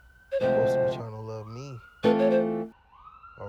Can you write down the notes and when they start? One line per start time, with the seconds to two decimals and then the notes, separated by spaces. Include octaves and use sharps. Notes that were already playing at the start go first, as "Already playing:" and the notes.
0.32 C#5
0.40 D2 C3 F3 G#3 C5
2.03 E3 A3 C4 F4 A4 B4
2.19 C#5
2.30 C5